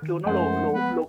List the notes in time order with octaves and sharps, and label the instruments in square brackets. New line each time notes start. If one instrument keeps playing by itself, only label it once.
[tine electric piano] D#3
[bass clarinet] F#2 [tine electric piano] F3 G#3 A3 [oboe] C5 [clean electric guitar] F#5
[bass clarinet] B3 [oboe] B4